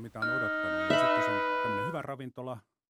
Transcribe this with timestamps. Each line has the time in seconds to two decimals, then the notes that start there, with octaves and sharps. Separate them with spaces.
0.22 D#4 F6
0.90 B4 E5 B5